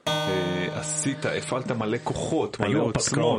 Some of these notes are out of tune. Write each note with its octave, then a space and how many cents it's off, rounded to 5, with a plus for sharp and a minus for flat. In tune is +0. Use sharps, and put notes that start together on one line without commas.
D#3 +0 D4 +45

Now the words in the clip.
אה, עשית, הפעלת מלא כוחות, היו מלא הרפתקאות.